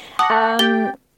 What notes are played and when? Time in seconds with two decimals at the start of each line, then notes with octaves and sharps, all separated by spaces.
0.19 F#5 A5 D6 D#6 A#6
0.59 G4 G5 A6 G7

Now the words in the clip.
Ähm,